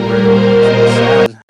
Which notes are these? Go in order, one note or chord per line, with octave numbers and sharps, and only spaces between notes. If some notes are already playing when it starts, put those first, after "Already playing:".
Already playing: A#2 G3 A#3 A#4
C5
D#5
C#5